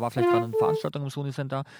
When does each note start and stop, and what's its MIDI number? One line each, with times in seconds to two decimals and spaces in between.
0.17 0.39 65
0.53 0.74 69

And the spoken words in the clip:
war vielleicht gerade eine Veranstaltung im Sony Center,